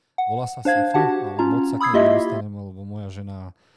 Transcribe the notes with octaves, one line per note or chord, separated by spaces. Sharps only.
F#5
D4 C5 F5 G#6
D4 F#4 G4 F#5 A5
C#4 F4 A#5
B5 D#6 E6 G#6 C7
A#3 E4 F4 G4 D#5 E5